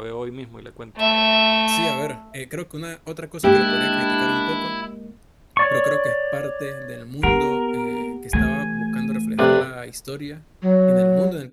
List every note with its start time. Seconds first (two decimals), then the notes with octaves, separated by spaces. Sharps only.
0.97 A3 E5
3.44 G#3 A#3 D4 E4 G4
5.57 C#5 D5 C#6
7.23 A#3 B3 G4 A#4 F#5
8.33 E3 A3 G#5
9.39 F2 C3 B4 D5 D6 F#6
10.62 F#3